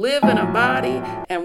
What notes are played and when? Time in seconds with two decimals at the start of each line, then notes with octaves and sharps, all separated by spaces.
0.22 A#1 A2 F#3 G#5
0.63 G5
1.03 A5